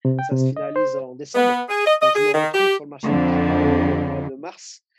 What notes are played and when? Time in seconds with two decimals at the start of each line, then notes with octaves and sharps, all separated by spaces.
0.05 C3
0.19 G5
0.32 C3
0.57 D#5
0.76 C5
1.35 B3
1.69 G#4
1.86 D#5
2.01 D#5
2.15 G#4
2.34 D#3
2.53 G4
3.03 F2 D3